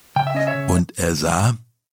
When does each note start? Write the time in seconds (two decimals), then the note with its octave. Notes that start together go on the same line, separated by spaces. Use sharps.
0.16 C#3 G5
0.27 E5
0.35 C#4 D#5
0.47 C#5 E5
0.55 C#3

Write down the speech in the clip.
Und er sah,